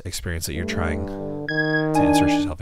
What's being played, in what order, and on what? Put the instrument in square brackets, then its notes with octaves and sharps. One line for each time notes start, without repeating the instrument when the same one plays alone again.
[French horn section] G2 [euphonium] A3
[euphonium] D3
[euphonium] D#3 [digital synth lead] G#6
[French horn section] D4 [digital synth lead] G#5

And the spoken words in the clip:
experience that you're trying to insert yourself